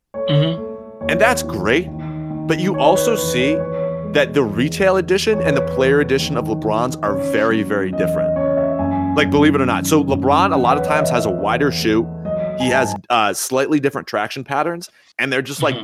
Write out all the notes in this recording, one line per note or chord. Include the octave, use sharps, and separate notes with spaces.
A3 C#5
A3
D#2 C#5
E3
D#3
D#3
A3 C#5
B4
E2 B4
C#5
E2 C#5
G#3
E2
E2
E2 C#5
B4
B4
E2
D#3
D#3
C#3 C#5
F#3
E2 D#5
D#5
C#3 C#5
E5
F#2 G#5
F#2
D#3
F#2
E2 F#5
B4
C#5
D#5
E2 E5
E2
A3
F#3 D#5
G#5
G#2 A5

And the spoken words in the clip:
mhm. and that's great. But you also see that the retail edition and the player edition of LeBron's are very, very different. Like, believe it or not. So, LeBron a lot of times has a wider shoe. He has uh, slightly different traction patterns, and they're just like Mhm.